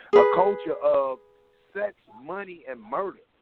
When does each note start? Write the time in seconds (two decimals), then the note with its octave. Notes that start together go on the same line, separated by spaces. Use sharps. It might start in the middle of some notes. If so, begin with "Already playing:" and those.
0.13 G#4 B4